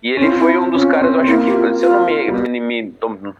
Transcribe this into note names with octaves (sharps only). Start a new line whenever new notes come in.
C#4
C4 E4
F4
E4
C#4 F4
C4
C4
A#3 E4
G4
F4
F4
G3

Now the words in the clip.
E ele foi um dos caras, eu acho que, se eu não me, me, me-